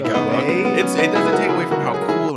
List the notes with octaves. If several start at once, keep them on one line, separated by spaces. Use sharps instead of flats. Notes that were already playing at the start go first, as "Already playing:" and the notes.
E4
C#3 B3 D#4
C#4
F#3 B3
B3
F#3 C#4
B3 D#4
C#3 E4 G#4
B4
F#4 A#4
C#3 E4 G#4
F#4 A#4
F#3
G#4
A#4
E4 G#4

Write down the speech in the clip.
go. Okay. It's it doesn't take away from how cool